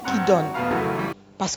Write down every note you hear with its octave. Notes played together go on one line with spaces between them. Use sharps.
G2 C4 F#5 A#5
F#4
F2 B2 B4 F5 A#5
F#2 C#3 E3 A3 F#4
E3 G3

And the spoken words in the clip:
qui donne, parce